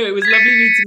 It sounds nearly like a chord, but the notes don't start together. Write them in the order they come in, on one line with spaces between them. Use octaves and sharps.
G#6 B6 A6 D#7 C#7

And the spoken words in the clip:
it was lovely meeting